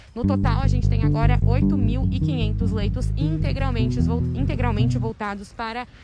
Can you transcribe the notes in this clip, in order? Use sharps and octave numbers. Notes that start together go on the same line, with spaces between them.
G2
G1
G1
G1
D3
G1
G1
G2
G#1
F#2
D#3
G#1
F#2
G#1
G#1
D#3
F#1
F#1
B2
E2
B2
F#1
F#1
B2